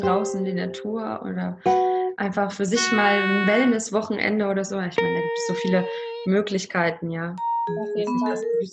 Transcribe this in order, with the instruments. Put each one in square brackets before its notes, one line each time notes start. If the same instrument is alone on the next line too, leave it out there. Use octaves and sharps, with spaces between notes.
[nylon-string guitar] G4 C5
[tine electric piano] F#4 [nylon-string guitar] B4 F#5
[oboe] F#4
[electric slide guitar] A#4
[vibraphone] A#5
G#4
B3
A4
A#4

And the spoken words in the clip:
raus in die Natur oder einfach für sich mal ein Wellness-Wochenende oder so. Ich meine, da gibt es so viele Möglichkeiten, ja, um Auf jeden sich Fall. was Gutes